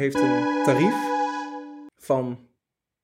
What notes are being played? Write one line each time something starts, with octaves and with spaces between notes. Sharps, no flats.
D4 B4 G#5